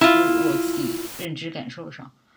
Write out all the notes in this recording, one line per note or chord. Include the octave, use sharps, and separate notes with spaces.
E4 F4